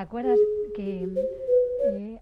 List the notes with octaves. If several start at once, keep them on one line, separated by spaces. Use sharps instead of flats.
G#4
G4
F#4
C5
B4
C#5